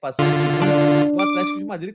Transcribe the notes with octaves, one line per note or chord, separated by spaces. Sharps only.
D3 F4
D4
D6